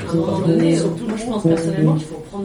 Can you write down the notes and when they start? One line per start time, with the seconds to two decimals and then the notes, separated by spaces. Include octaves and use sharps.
0.12 E3
0.45 E3
1.44 E3
1.77 D#3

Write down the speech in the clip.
un moment donné, surtout, moi, je pense personnellement qu'il faut prendre